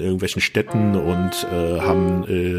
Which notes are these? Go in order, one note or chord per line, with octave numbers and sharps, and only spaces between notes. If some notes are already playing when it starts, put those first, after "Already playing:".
F3
F4
C#4 G4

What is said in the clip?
irgendwelchen Städten und äh, haben äh,